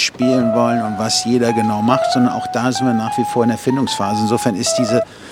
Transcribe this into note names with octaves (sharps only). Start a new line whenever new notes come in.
E5
D#5
E5
E5
F5
F#5
G#5
E5
F5
F#5
G5
G#5
A#5
A5
G#5
E5
D#5
E5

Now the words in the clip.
spielen wollen und was jeder genau macht, sondern auch da sind wir nach wie vor in der Findungsphase. Insofern ist diese